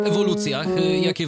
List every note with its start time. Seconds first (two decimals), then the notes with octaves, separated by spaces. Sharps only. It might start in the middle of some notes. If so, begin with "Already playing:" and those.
Already playing: G#3
0.65 F#3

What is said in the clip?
ewolucjach, y, jakie